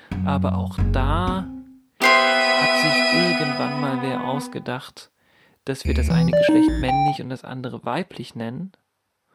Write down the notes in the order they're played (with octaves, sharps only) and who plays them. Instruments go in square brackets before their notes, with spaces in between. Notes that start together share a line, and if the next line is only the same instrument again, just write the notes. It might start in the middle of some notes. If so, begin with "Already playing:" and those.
[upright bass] F#2
F#1 G#3
C4 C#4
[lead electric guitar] B3 [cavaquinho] G4 C5 C6 [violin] E5 D#7
[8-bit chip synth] D2
E3
D5
D#4
A1
G5